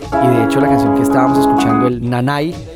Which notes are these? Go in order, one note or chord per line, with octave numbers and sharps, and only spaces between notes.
C#3 C#4 E4
E3
C#3
G#3
G#3
G#3
G#3 F#4
G#4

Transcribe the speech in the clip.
y de hecho la canción que estábamos escuchando, el Nanay,